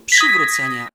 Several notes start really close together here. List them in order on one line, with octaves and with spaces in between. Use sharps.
B6 A#6 G#6 D#6